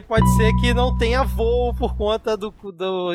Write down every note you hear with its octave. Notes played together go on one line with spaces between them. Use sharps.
B1 B5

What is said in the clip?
pode ser que não tenha voo por conta do, do